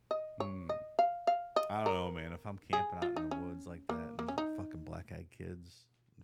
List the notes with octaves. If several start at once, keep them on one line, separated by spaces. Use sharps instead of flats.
D#5
C#5
D#5
F5
F5
D#5
A#4
G#4
F4
D#4
C#4
A#3
A#3
C#4
D#4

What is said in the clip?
Hmm. I don't know, man. If I'm camping out in the woods like that and fucking black eyed kids in